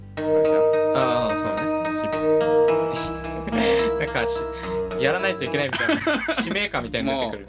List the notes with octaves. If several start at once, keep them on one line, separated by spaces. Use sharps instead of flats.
D#3
D#3
D#4
D#4
D#4
D#4
D#4
D#3
A#3
E3
E4
E3
A#3
E4
A#3
E4
F#2
F#2
E4
E3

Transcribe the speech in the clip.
あるじゃん。あー、そうね。日々。なんかし、やらないといけないみたいな、 使命感みたいになってくる。